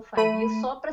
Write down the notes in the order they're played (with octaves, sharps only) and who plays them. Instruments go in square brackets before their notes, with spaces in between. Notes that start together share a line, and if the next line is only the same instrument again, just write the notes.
[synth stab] A3 B5 D#7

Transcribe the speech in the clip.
Faria, só para